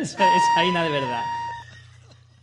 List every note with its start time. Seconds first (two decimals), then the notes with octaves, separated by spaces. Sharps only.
0.19 A#5
0.62 B5
1.06 A#5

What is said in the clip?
Eso Es Aina de verdad.